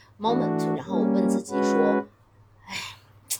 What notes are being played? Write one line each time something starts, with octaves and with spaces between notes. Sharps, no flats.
E3 A3 D4 F#4
G3 A#3 C#4
G#3 C#4 F#4 B4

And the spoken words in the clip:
moment，然后我问自己说，哎，